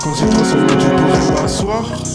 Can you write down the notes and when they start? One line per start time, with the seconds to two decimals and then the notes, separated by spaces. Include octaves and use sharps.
0.18 F#3 A3 C4
0.53 C#3